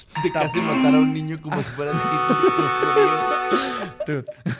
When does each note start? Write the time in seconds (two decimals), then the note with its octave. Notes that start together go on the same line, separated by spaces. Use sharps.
0.16 A#5
0.55 D#2 A2
0.74 C4
1.86 B3 F#4 A4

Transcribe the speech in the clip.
De casi matar a un niño como si fueras Hitler con los judíos. Dude,